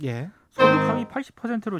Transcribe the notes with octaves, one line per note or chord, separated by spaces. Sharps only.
G#2 D#3 C4 D#4 C5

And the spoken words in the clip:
예. 소득 하위 80%로